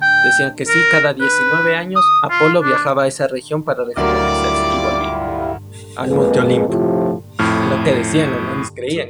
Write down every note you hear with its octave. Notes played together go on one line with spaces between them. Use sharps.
G5
A#4
B4
D#6
F4
D4
D2 F#3 G3 E4 F4 A#4 D5 D6
F2 G#3 A#3 G#4 B4
A2 C3 F3
F2 A2 F6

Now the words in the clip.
decían que sí, cada 19 años Apolo viajaba a esa región para rejuvenecerse y volvía al Monte Olimpo. Es lo que decían, los manes creían.